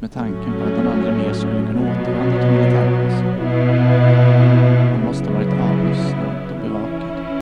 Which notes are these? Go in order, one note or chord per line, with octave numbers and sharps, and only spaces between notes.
A2 F#3 A3 C#4
B2 F#3 B3
B2 B3 E4
C#3 F#3 B3 E4
E3 C#4 E4